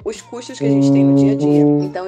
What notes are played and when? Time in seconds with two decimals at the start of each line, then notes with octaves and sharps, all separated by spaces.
0.61 C#3
1.40 D3